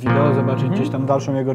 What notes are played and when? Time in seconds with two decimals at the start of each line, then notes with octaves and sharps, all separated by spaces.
0.06 A#2 F3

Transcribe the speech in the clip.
wideo, zobaczyć Mhm. gdzieś tam dalszą jego